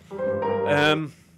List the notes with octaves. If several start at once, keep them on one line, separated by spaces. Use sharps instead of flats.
G3
C5
G2
G2 A#4
G3
A#4
G3